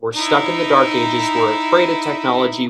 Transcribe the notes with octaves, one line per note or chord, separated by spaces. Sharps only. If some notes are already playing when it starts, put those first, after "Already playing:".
D#4 E4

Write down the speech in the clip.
We're stuck in the dark ages. We're afraid of technology.